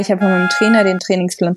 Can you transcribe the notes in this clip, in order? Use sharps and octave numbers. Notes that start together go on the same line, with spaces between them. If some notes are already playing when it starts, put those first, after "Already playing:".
F5 G#5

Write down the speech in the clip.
ich habe von meinem Trainer den Trainingsplan